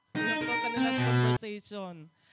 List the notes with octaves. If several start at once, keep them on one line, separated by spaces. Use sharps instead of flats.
D#4
A#4
C4
B2